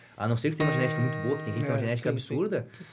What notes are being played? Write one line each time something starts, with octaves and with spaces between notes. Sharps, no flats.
D#3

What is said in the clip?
a não ser que tenha uma genética muito boa, que tem gente que tem uma é, genética sim, absurda, sim.